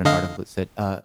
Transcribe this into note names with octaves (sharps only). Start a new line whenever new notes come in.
D3 D#5 F5